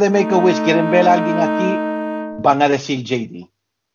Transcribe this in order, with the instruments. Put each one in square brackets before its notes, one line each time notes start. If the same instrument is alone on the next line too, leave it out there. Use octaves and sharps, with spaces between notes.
[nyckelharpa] A3 D#4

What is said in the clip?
de Make a Wish quieren ver a alguien aquí, van a decir JD.